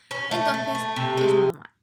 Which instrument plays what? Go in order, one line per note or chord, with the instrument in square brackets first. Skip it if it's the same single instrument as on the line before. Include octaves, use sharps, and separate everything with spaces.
[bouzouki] C#4
A3
A3
A3
C3
G#3